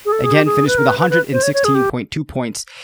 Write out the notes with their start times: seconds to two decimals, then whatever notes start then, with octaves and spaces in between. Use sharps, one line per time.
0.05 G#4
0.12 A4
0.24 G#4
0.34 G4
0.46 G#4
0.67 B4
0.78 A#4
0.88 B4
0.99 B4
1.10 B4
1.32 C5
1.43 C#5
1.54 C#5
1.64 G#4
1.75 G4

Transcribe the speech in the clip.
Again, finished with 116.2 points.